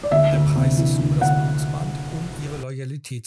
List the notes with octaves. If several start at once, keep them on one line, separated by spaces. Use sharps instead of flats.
D5
D2 E5
D2
C3
E3
D2
D2 F#5